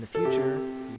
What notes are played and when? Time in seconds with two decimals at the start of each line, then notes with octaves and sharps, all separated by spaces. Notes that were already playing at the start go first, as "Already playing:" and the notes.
0.15 A4
0.25 C3 G4